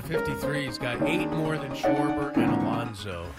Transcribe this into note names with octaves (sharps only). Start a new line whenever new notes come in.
A#4
C5
D#2 D4
D#3 D4 D5 F#5
C#2 A#2 D3 E3 C4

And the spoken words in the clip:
got 53. He's got eight more than Schwarber and Alonso.